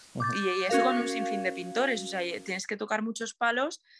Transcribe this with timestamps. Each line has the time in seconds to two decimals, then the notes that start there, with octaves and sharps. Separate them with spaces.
0.20 D6 G6 A6
0.70 C#4 F#4 A#4 F5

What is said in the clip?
y, eso con un sinfín de pintores, o sea, tienes que tocar muchos palos